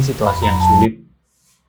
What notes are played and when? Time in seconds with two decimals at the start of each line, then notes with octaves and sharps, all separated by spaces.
0.25 F2 B5
0.42 A#5
0.48 F#3
0.60 A5